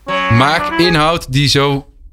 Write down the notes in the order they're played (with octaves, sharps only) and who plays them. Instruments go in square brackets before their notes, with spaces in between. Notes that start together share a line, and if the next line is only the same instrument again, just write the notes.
[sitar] F#3 [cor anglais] C#4
[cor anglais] D4
E4
G#4